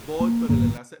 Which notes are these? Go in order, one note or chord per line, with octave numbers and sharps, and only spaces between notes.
A#3
A1 G2 D3 A#3